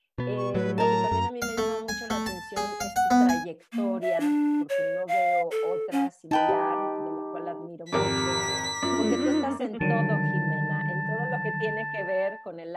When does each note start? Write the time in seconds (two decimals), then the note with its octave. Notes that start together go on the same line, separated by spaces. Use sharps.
0.18 B2 B3
0.37 C#6
0.54 A2 F#3 B4
0.78 A#4 A5 A#5
1.11 F#2
1.42 F5
1.58 A3
1.88 G#5
2.10 A3
2.26 A5
2.57 G#4
2.80 F5
2.96 F#5
3.11 B3
3.29 G#5
3.73 A#3
4.01 E5
4.20 D4
4.69 C#5
5.08 F5
5.51 A4
5.92 C#4
6.31 D#4 B4 G5 A5
6.49 G4
7.92 G#1 F2 G4 A#4 D5 D6 B6
8.82 F#2 F4 D5
9.81 D3 D#3 F#3 G3 A5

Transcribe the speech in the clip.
eh, lo que también a mí me llama mucho la atención es tu trayectoria, porque no veo otra similar, de la cual admiro mucho, porque tú estás en todo, Jimena, en todo lo que tiene que ver con el